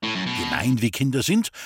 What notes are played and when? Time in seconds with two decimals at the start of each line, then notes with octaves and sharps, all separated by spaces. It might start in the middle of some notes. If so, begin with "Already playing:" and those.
0.03 A2
0.15 F#2
0.27 B2